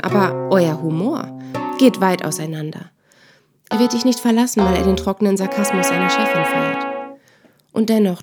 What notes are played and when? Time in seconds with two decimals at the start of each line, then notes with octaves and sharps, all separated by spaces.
0.08 C3 F#4
1.54 F#3 D4
3.71 B3 A4
4.59 D#2 A#3 C4
5.41 A2 B3 C#4